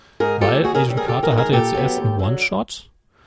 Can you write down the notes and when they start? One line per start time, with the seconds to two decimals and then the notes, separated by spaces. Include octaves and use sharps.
0.20 G#2 G#4 A#4
0.41 F3 A3 G4 A4
0.64 D#2 F#4 G#4
0.75 G#4 A#4
0.86 C#3 E3 G3
0.97 G#4 A#4
1.08 C3 G4 A4
1.23 G#4 A#4
1.31 D#3 G#3 B3
1.38 G#4 A#4
1.52 A#2 G4 A4
1.74 F#3 B3
1.97 D#2
2.19 D3 F#3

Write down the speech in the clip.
Weil Agent Carter hatte ja zuerst einen One-Shot